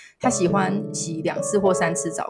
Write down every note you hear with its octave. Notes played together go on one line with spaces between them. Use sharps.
C3 G#3 C#5 D5 E5
D3 E3 G3 G#3 E4 A4
C#5 D5
G#4 A4 C#5 E5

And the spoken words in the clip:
他喜欢洗两次或三次澡。